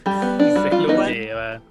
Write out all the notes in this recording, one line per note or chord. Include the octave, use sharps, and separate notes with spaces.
G3 G4
B3
D4
G3 F#4
G3 F4
B3 D#4